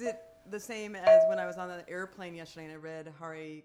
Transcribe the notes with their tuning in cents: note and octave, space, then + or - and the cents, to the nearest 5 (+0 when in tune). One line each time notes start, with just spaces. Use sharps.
E5 -10
E5 -40